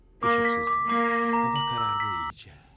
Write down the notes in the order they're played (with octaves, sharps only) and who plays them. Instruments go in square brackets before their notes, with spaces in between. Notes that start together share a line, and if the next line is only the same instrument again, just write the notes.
[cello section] A#3 [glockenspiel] D6
[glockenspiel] B6
D6
[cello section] A#3 [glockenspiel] D6
[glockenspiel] A#6
A#5
F#7
E6
B6